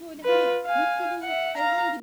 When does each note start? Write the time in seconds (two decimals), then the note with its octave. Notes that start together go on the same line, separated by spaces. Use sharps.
0.24 F4 B4
0.66 F5 G#5
1.24 E5 F#5
1.58 F5 A#5